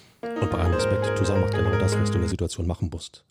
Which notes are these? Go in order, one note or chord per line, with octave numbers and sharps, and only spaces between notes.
A#3
D#4
F2 F4
G#4
C5
G#2 A#4
G#4
A#4
C5
A#4
G#4
G#4
A#4
G#3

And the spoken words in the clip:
Und bei allem Respekt, Toussaint macht genau das, was du in der Situation machen musst.